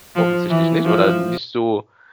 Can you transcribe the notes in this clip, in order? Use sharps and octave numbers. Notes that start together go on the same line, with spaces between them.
F3
E3
F3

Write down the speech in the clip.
offensichtlich nicht oder nicht so,